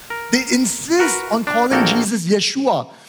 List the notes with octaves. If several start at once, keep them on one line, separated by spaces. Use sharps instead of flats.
A#4
F#4 A#4 B4
D4
A#1 A#3 F#4 A4 A#4 G5